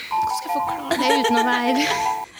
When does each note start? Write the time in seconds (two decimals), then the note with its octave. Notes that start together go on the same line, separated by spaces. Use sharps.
0.11 A5 C6
0.18 F4
0.30 G5 B5
0.42 C5
0.49 F5 A5
0.59 C6
0.67 E4 G5 B5
0.92 C5
0.99 B5
1.04 F5 A5
1.16 A4
1.31 A5
1.41 E4 E5 G5
1.66 A4 F5 A5
1.91 E4 B5
1.98 A5
2.05 G5 B5